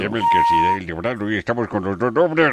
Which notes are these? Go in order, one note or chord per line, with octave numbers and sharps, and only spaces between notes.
A#5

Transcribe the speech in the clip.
Bien, Melquisedec Hildebrando, y estamos con los dos nombres.